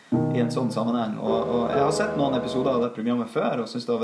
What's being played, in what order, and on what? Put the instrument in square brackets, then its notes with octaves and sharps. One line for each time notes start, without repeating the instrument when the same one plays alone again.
[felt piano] B2 D#3
[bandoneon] D#2 E3 G#3 [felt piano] G4
[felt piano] G#4 A4 E6